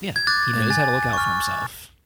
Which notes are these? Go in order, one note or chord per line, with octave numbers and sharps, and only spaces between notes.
G#6
D6 F#6 A6
G#5 A6
C#6 F6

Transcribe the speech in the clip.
Yeah, he knows how to look out for himself.